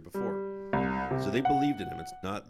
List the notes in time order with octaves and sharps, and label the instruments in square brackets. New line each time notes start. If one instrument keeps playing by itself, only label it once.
[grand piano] G3
C2
C3
F#5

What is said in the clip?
before. So they believed in him. It's not